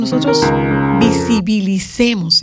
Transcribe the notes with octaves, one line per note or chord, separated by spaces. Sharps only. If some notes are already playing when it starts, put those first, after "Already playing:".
Already playing: C3
D#3
A#4
C#2
C#3
F2